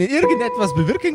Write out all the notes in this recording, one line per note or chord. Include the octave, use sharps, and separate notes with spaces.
B4